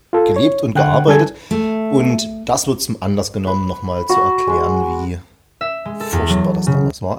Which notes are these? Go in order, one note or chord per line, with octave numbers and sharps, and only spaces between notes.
F4 A4
C#5
D3 F#5 G5 F#6
D3 G3 A4 G#5 G#6
A3
B4
F#4
G#3
E5
G#3
A4
E2
F#3
C#3